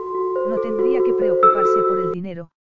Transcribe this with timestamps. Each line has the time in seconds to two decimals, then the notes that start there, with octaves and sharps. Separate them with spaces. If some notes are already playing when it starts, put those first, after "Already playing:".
Already playing: F#4 A4 C6
0.15 F#4
0.36 C5
0.57 A4
0.79 F#4
1.00 F#4
1.22 C5
1.43 A4 E6
1.65 F#4
1.87 F#4